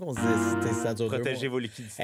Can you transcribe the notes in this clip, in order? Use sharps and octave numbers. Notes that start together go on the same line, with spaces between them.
G2 A#2 E4 F4